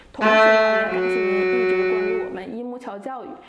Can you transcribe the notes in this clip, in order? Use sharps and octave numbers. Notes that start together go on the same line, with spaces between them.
A3
F#3